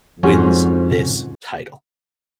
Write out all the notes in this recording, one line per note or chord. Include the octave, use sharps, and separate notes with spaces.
F2 G#2 C#4 F#4 C5 C#5